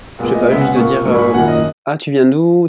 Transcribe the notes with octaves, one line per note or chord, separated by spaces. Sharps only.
A#2 G#3 B3
D#5
C#3 G#3 B3 E5
F#5
A#2 A#3 C#6
G#2 F#3 A#3 C#6
B5
G#5
F#2 D#3 A#3 F#5
D#5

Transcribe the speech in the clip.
je sais pas, juste de dire, «Ah, tu viens d'où?